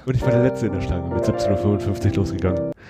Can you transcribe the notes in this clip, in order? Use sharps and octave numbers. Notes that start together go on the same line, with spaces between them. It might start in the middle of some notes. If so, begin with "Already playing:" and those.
C3 G3 A#4 D5
C3 G3
A#2 F3 A#4 D5
C5 E5
D5 F5
C5 E5
A#2 F3
C3 E3 G3
C3 E3 G3 A#4 D5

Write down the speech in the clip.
Und ich war der Letzte in der Schlange mit 17.55 Uhr losgegangen.